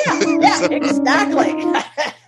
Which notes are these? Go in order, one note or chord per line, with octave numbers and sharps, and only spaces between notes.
D4 E4
D4 E4
D4 E4
D#4
D4
C#4 D#4
E4
D#4 F4
F4